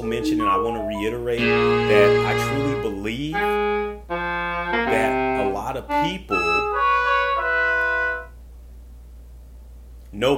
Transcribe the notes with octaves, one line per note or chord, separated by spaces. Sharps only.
A4
D#4
C#6
A#4
G#5
E5
B5
A#2 G#4
G#3
F3
A#3
C3
D4
G#4 E6
B4 C#5
C#5
F4 B4 E5